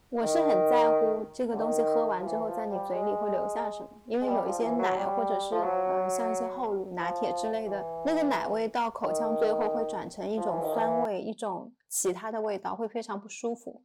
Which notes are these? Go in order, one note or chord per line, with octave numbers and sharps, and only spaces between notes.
D#3
D3
D#3
F3
E3
F3
G3
G#3
G#3
G3
F3
F3
E3
F#3
G3
F3
F#3
F3
E3
D#3
F3
E3
D#3
E3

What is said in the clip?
我是很在乎这个东西喝完之后在你嘴里会留下什么，因为有一些奶或者是呃像一些厚乳拿铁之类的，那个奶味到口腔最后会转成一种酸味，一种其他的味道，会非常不舒服。